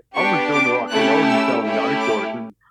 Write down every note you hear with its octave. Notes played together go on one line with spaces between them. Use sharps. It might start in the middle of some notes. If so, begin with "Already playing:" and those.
B3 D4 G4 C#6
D6
A3 C#4 E4 G4 F#6
E6
A3 C#4 E4 G4
D6